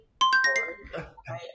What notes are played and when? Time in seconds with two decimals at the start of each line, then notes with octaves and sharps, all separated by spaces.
0.21 C6
0.33 G6
0.44 A#6
0.56 C7